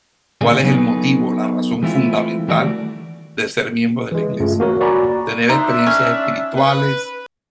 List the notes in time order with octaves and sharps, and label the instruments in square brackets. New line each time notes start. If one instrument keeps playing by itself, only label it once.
[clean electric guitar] D#2 A#2 D3 C4 G#4 D5
F#3 B3 D#4 G#4 A4 B4
E3 G#3 A3 C4 E4 F4
D#3 E3 G3 A3 F#4 D5
[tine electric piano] E3 G#3
G2 C#3 A3 F4
A#3 F#4 A#4 C#5
F#4 D5 G#5 A#5 B5
[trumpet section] D4 E5 [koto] D#4 C5
[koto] C#4
[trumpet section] B4